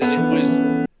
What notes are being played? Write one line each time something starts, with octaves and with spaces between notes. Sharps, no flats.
B3 A4
E3
C#4
E3
A4